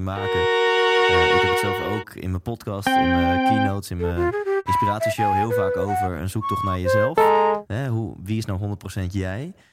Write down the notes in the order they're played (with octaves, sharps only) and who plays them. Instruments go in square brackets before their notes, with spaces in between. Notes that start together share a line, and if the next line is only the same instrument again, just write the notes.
[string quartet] F#4 A#4
[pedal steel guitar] C4 [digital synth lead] G5
[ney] A4
F4
G#4
G4
B5
E5
G#5
B4
F#5
[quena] C#6
C5
[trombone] G#3 [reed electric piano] A4 [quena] A#5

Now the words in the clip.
maken. Eh, ik heb het zelf ook in mijn podcast, in mijn keynotes, in mijn inspiratieshow heel vaak over een zoektocht naar jezelf. Hè, hoe, wie is nou 100% jij?